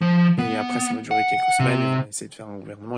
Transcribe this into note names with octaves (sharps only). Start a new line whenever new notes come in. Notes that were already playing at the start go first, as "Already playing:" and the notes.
F3
B3
F#5
C3